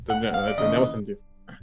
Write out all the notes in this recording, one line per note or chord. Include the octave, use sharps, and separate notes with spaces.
F#5
F5
D5
D#2 C#3 E3 D#5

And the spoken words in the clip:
Tendría- Tendríamos sentido.